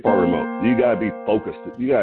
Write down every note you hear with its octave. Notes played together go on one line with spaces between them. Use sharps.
A#3 C5 G5